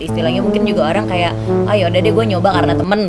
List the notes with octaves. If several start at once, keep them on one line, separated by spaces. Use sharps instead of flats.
A2
B2
A2 G#3
A2
A2
A2
F#3
E3
G#2 D3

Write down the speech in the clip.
Istilahnya mungkin juga orang kayak, ah ya udah deh gue nyoba karena temen